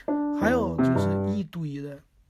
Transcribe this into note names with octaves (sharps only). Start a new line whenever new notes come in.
D4
E2
C3
G2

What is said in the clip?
还有就是一堆的，